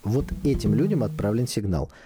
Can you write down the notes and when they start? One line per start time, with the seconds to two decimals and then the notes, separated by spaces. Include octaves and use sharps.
0.19 F3
0.31 E3
0.43 E3
0.54 F4
0.66 D#3